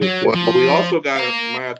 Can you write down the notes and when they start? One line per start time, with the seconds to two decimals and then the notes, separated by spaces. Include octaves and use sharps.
0.02 F#3
0.35 F3
1.16 F5 A#5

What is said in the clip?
it's Well, just, we also got to might have